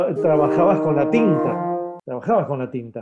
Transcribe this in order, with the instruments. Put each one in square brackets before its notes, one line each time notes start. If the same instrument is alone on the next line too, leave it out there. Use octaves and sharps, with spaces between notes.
[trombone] D#3 [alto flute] G#4
[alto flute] G4
[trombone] D#3 [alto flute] F4
[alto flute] F4
[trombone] F3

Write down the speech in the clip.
trabajabas con la tinta, trabajabas con la tinta.